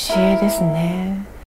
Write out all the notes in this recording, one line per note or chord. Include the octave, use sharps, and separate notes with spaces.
E4 A#4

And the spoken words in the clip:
えですね。